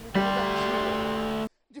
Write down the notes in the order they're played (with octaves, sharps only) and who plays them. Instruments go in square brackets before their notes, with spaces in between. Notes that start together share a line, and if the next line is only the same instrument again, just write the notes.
[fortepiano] G3 [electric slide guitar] A3 D5 [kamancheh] G4 C6